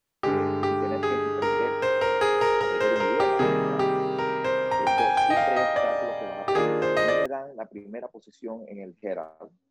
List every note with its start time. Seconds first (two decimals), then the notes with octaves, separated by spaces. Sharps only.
0.23 G2 D3 G#3 G4
0.63 G4
1.03 G#4
1.42 A#4
1.82 C5
2.01 A#4
2.21 G#4
2.41 A#4
2.61 A#4
2.80 C5
2.96 C5
3.00 A#4
3.20 G4
3.39 C3 D#3 G3 A#3 G#4
3.79 G4
4.18 A#4
4.44 C5
4.71 A#5
4.87 G5
4.98 G#5
5.17 G5
5.30 D#5
5.37 F5
5.57 D#5
5.76 D5
6.48 G4
6.55 D#3 A#3 D4 F4 G#4
6.82 C5
6.97 D#5
7.08 D5